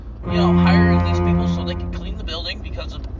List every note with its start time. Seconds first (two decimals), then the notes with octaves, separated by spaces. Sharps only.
0.25 F2 F3